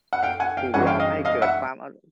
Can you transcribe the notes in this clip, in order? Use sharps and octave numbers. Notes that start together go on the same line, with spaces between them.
F#5
F5 G5
F#5 G#5
F5 G5
G#1 G2 E3 G#3 C#4 F#5 G#5
F5 G5
D#5 F5
D#5 F5
E5 F#5